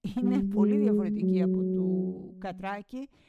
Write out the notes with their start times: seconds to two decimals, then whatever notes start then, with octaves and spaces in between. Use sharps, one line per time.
0.22 G3
0.54 G#3
1.22 F#3